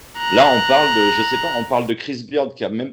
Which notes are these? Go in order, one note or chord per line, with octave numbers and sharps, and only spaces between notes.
A#5 F#6